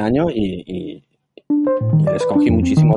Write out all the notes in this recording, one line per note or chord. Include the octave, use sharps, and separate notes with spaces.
D4
C5
A2
D#3
D5
B4
D4
F2
C4
D#3